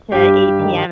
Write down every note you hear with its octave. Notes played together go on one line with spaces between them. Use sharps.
G2 G4
D#3